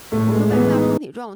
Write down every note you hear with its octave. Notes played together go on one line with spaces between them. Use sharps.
A2 A3
G#3
E3 B3
D#4